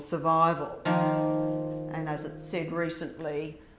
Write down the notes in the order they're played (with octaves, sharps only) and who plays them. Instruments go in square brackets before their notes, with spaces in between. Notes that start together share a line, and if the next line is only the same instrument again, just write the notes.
[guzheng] D#3 F3 A#3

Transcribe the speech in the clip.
survival. And as it said recently,